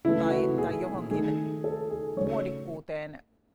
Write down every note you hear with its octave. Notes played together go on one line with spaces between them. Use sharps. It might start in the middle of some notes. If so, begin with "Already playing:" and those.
C#3 E3 A3 E4
F#4
G#4
D#3 A3 G#4
A4
G#4
C#3 F#3 A3 C#5